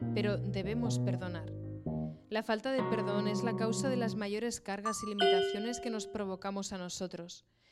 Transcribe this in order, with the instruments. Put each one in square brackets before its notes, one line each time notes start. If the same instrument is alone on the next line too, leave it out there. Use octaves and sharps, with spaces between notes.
[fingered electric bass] A#2
B1
D2
B2
G#1
D#2
[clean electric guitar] C2 F2 F#3 G#3
[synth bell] D6
G4 F5 F#6 F#7 G7